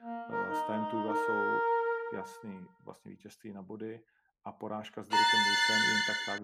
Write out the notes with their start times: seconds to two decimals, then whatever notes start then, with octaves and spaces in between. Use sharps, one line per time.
0.01 A#3
0.31 A#4
0.48 D#4
1.08 A#4
5.13 A#5 F#6 A6 C7